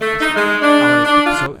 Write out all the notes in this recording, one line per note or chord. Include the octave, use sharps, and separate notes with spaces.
A3
D#4
G#3
D4
D4
F4